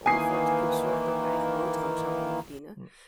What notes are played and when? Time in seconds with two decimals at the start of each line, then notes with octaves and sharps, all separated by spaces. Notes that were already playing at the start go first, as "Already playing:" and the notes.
0.06 D#3 E3 A#3 B4 G#5 D#6 C7